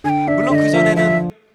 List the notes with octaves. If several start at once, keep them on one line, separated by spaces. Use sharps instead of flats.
D3 G#5
G5
D4 E5
D3 E5
D#5
F3 E5
F3 E5